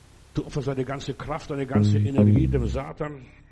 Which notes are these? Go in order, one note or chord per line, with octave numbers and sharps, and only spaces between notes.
G#2
G#2
C2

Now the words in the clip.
du opferst deine ganze Kraft, deine ganze Energie dem Satan.